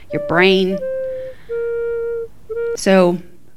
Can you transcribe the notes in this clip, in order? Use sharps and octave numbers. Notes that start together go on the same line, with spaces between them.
D5
D5
C5
A#4
A4
A#4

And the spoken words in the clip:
your brain so